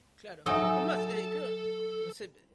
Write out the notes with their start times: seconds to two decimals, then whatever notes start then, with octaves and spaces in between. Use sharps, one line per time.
0.46 F#3 D#4 A4 D#5 E5 G#5 E6